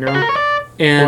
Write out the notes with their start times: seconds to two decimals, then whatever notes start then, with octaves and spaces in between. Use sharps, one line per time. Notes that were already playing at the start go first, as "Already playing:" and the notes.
0.08 F5
0.15 F#4
0.22 A#4
0.29 C#5
0.36 D5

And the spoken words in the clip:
know, and